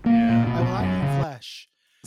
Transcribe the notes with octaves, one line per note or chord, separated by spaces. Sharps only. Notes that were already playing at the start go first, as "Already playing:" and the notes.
A#3
A#2
B2
B2
F#2
C#3